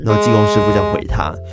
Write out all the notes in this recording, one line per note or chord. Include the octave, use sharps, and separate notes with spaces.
G#3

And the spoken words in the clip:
然后济公师傅这样回他，